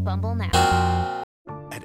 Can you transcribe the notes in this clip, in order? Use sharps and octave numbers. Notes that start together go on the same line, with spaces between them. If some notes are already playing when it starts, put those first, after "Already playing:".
Already playing: F#2
F2 A#2 F3 C4 F#4
F2